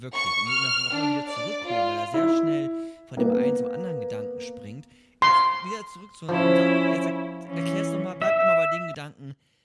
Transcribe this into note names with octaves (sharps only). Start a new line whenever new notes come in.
C#6
F6
D4
D5
F4
E4
A#3 B3
C6
F3 C#4 E4
E3 C#4
E5